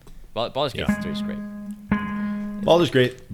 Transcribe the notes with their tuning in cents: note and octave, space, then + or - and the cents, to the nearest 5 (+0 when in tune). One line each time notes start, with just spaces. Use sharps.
G#3 -10
G#3 -10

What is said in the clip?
Bal- Baldur's Gate Yeah. 3 is great. Baldur's great.